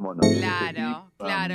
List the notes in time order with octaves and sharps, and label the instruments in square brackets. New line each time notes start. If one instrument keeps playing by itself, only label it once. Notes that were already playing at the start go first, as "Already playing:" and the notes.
[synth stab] G#2 C3 F3 A3 A#6 C#7